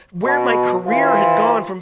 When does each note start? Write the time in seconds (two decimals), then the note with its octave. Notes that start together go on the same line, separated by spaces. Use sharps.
0.24 B2
0.86 C3 E3 F4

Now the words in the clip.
where my career had gone from